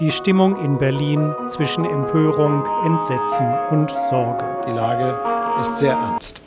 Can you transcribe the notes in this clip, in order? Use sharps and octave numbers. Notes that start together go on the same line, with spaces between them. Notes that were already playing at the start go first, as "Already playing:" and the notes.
Already playing: D#5
F#4
F#4
B4
B4
B4
D#5
B3
G#3
G#3
G#4
G#3
D#4
G#3
D#4
G#4
F5
C#5
C#4
F5
F#4
C#5
F#4
F5
G#4
A#3
A#3
A#3
D#4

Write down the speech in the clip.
Die Stimmung in Berlin zwischen Empörung, Entsetzen und Sorge. Die Lage ist sehr ernst.